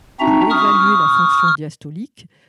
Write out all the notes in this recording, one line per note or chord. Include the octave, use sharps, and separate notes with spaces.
C4 D4 D#4 F#4 E5 A#5
C#6 D#6 F6